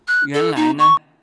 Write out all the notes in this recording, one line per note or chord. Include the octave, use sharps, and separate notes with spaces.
F#6
A4
D#4
C#6